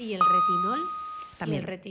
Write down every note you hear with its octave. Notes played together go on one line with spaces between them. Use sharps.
D#6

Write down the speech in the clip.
¿Y el retinol? También.